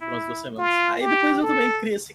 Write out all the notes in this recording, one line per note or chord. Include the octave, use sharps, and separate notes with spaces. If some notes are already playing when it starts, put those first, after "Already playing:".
Already playing: E4
F4
G4
A4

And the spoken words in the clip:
por umas duas semanas. Aí depois eu também criei esse